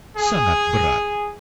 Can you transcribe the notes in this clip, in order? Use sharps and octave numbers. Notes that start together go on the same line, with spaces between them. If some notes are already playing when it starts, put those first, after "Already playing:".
G#4